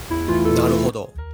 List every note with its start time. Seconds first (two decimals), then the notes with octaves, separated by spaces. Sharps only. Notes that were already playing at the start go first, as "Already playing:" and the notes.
0.10 E2 E4
0.28 E3 A3 F4
0.45 E2 A4
0.63 E3 A3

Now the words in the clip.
なるほど。